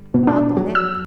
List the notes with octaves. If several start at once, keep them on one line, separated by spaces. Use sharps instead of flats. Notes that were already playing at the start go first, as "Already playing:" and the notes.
B2
D4
F#3
E6